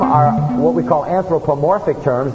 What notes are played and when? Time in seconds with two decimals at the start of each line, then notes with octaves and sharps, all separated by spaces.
0.02 C4
0.14 C3
0.26 A3
0.37 D3
0.49 B3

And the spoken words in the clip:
are what we call anthropomorphic terms.